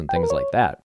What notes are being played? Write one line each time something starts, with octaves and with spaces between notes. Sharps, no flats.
G5
B4
A#4
C#5